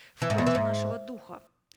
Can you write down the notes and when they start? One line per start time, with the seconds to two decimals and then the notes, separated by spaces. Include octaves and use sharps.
0.22 E3
0.30 G#2
0.38 E2
0.47 E3
0.55 G#2